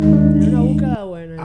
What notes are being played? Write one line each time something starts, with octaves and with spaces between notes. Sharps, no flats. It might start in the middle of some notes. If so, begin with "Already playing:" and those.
Already playing: D#2 D#3 G#3 D#4
D4